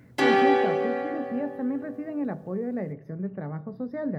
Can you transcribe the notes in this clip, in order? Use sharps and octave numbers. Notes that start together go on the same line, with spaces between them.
B3 C#4 G4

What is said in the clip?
consulta o sus cirugías también reciben el apoyo de la Dirección de Trabajo Social, de